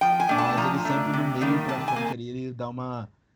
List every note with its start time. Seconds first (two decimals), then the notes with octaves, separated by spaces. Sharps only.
0.01 F3 G5
0.20 G#5
0.29 A3 D4
0.38 A5
0.57 F3 A#5
0.85 A3 D4
1.13 C3
1.41 D#3 G3 A#3
1.69 C3 A5
1.88 G#5
1.96 A#3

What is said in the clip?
Mas ele sempre do meio para frente ali, ele dá uma